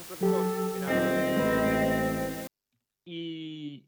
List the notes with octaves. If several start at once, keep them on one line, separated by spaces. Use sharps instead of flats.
F#3 G4 A4
D#1 C4 D#5
A1 G#3 B4